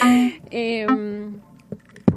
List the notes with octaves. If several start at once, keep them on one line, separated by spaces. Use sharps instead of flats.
B3
C4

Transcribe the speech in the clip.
Em,